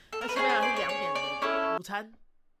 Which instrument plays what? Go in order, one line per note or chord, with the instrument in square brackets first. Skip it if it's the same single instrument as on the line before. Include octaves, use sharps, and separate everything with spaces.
[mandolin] A4
A#4
B4
C#4 F4 G#4 C5
C5
D5
C#5
C#5
D5
C#4 E4 A4